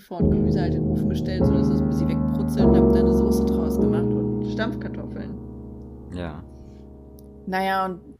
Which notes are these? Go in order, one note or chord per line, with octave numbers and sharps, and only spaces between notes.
E1 D#2 D#3 G#3
D#2 C#3 G#3
C#2 C#3 F#3 A#3 E4
B2 G#3 D#4 G#4